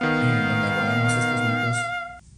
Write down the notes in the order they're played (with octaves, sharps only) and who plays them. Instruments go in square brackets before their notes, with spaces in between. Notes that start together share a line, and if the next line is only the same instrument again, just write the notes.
[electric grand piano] D#3 B3 [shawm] F5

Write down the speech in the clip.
en donde abordamos estos mitos